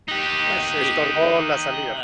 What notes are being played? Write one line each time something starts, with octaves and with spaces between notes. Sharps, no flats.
D#4 G4 D#6 F#6 G6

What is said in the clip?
No Pues amarilla. estorbó la salida. pues.